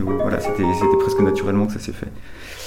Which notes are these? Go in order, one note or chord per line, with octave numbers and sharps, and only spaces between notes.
F4 G#4 C#5 F5
D#5
F5
D#4 G#4 C5 G5
A#5
G4 A#4 C#5 A#5
D#4 G#4 C5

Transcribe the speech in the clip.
Ou, voilà, c'était, c'était presque naturellement que ça s'est fait.